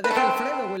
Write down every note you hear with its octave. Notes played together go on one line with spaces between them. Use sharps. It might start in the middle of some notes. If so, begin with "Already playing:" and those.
B4
A3
C4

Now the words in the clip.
deja Alfredo, güey.